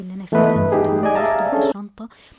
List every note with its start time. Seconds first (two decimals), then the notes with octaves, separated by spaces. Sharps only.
0.32 E3 A3 B3 E4 B4 D#5
0.56 G2
0.72 D#4 G4 G#4
1.03 D5 D#5 G#5
1.15 D5 E5 F5 A5 A#5
1.52 C#4 D4 G#4 A4